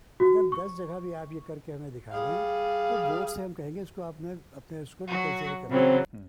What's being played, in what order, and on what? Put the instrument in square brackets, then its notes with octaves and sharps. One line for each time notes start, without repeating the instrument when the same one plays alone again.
[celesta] F#4
C#6
[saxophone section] G3 G#4 F5
[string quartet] F#3 F#4
[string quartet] C#3 E3 F#3 [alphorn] C4